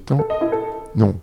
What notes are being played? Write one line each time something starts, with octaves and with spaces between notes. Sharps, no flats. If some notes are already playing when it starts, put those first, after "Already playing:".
A4
D#5
E4
A4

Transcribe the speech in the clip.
temps. Non,